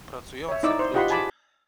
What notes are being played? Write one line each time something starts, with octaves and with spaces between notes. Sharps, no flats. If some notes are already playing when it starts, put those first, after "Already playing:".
C#5 E5
D#4 E4 D5 E6
C5
F4 G4 D#5 F#5 B5 C6
G#4 G#5 A5 B5 D6